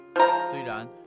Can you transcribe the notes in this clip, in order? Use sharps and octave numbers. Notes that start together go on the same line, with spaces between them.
F3 A#5